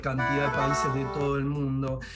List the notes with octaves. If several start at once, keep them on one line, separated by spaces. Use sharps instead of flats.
E4 D5 F#5
A3
A4
A3 B4
F#4 A4
F#4 A4
G3
G3